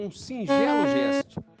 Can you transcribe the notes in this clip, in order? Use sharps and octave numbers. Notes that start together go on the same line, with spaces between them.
C#4
D4
C#4